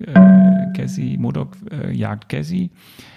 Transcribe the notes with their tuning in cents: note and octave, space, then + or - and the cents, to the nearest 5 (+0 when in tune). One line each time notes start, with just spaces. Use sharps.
F#3 +35